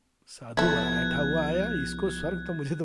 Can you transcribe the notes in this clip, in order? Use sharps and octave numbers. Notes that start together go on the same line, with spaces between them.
C2 F3 B3 E4 A4 F#6 G#6